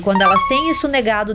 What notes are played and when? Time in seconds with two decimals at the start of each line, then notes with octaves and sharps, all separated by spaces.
0.15 A#5
0.20 G6
0.25 D6
0.31 E6
0.36 C#6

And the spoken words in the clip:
quando elas têm isso negado